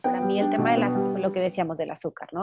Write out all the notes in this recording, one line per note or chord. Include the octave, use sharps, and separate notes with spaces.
B3 G5
G3
D4
B2
B3
G3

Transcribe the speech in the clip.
Para mí el tema de las, lo que decíamos del azúcar, ¿no?